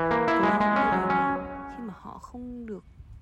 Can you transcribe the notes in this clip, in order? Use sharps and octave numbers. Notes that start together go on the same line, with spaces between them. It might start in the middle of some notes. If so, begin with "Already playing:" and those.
Already playing: E3
A#3
E4
G#3
G#3
C#4
F#3
C#4